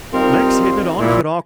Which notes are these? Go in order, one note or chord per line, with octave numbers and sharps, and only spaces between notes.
G3 C4 D#4 F4 G4 A#4
A#2 E4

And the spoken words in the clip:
Max, jy het nou daaraan geraak.